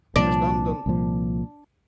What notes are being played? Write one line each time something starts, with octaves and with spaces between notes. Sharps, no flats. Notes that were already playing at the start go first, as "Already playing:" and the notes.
C2 A#2 F3 D4
C2 A#2 F3